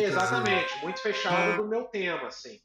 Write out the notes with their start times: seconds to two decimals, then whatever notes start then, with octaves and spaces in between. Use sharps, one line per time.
0.12 A#4
0.31 F#4
0.51 C5
0.72 G#5
0.91 C5
1.11 C5
1.30 F3 E4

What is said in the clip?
Quer dizer, Exatamente, muito fechado do meu tema, assim.